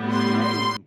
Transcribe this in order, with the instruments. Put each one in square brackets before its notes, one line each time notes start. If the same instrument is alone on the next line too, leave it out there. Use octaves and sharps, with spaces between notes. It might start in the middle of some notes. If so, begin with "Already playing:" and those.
Already playing: [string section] A2 G3 B3
C6
C6